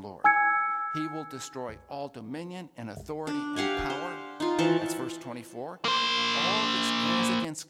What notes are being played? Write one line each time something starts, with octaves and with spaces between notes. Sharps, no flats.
G#5 E6 G#6 C#7
D4
G4 F5 F#5 G#5
C5
D#4 F4
E3 F3 A5 C#6
A#3 C5